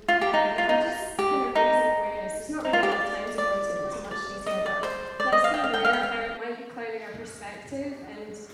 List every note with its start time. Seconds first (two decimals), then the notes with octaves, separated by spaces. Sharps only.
0.08 F4
0.21 G4
0.34 D#4
0.58 F4
0.69 D#4
1.19 G4
1.55 D#4
2.65 D#4
2.73 F4
2.83 G4
2.91 D5
3.38 D5
4.11 D5
4.46 D#5
4.66 D5
4.83 C5
5.20 D5
5.32 D#5
5.44 F5
5.54 G5
5.64 F5
5.74 G5
5.85 F5
5.93 G5
6.03 F5